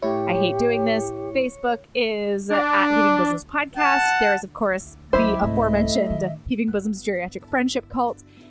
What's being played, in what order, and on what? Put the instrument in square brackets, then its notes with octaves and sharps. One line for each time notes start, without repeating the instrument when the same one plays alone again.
[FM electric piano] A2 E4 [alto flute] G4 [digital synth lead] C#5
[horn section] D4
[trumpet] F#5 [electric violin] A5
[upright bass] C#2 F#3 [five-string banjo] E4 C5 [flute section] D#5 E5 D6 [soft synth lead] G5
[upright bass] C2 G#2 [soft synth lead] A3 [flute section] D#5 E5
[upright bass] D#3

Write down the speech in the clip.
I hate doing this. Facebook is at Heaving Bosoms Podcast. There is, of course, the aforementioned Heaving Bosoms Geriatric Friendship Cult.